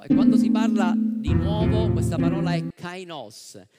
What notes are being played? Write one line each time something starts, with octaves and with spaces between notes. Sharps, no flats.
A3 B3 C4 D4
F2 A#2 E3
D#2 A2 C3 F3
E3 C4